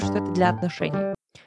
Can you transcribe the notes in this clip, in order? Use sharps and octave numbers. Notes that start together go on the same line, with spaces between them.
G2
A2
G5
D3
G3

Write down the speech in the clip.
что это для отношений.